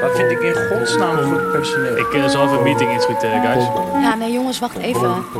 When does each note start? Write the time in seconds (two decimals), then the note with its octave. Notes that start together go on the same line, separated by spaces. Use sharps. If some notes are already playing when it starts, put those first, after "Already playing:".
Already playing: B4
0.34 A#4
0.93 D#4
1.23 C#4
1.54 D#4
2.14 C#4 C#5
2.73 A#4
2.85 C#5
2.94 B4
3.10 B4
3.13 C#5
3.33 B3
3.94 C#4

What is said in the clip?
Wat vind ik in godsnaam goed personeel? Ik eh, zal even een meeting inschieten, guys. Ja, nee jongens, wacht even.